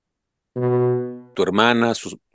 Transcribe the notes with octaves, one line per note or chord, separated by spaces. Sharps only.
B2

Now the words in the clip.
Tu hermana, su,